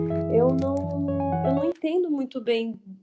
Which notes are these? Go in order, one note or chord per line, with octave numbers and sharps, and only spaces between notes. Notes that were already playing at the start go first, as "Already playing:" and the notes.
Already playing: F#2 E3 E4 G#4
F#2 E5
E3
F#2
E3
F#2 C#5
G#5
E3 F#5
E5
C#5